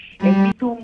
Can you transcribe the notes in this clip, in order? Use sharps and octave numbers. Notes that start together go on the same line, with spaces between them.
G3